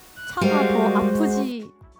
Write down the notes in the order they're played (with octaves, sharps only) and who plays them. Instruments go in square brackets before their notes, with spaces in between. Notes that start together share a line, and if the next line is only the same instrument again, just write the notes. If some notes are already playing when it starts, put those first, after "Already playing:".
[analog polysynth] F#6
[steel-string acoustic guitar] G3 A#4 F5 [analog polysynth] G#3 F#4 C5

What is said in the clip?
차가 더 아프지